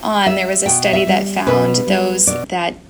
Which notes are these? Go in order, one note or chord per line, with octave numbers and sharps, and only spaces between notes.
G3 E5
B2 G5
E5
G3
B2 B4
G3
B2 D5